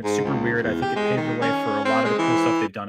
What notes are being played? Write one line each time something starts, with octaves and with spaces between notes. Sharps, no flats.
G#2
C#2
E2
G4
G#3
D#3
C#4
C4
G#3
E3